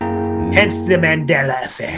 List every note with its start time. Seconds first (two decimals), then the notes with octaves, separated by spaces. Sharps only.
0.01 F#2 A#3 E4 G#4 G5 A#5